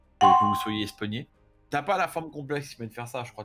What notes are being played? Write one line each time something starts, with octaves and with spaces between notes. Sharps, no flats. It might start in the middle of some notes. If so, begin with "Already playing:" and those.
F#5 G5 C6 C#6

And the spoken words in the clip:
que, que vous soyez espionné. T'as pas la forme complexe qui permet de faire ça, je crois.